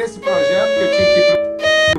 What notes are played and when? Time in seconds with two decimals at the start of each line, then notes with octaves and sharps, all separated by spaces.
0.24 C#5
0.92 D5
1.60 D#5